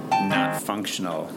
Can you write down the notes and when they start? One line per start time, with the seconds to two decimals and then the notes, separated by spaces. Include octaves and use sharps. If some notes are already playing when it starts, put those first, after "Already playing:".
Already playing: D#3
0.11 G5 A5
0.30 D#3 G#3 C4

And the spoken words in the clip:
not functional.